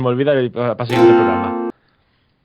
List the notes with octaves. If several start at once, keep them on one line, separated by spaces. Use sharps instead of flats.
A#3 C4 F4 A4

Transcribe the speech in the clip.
me olvida y para el siguiente programa.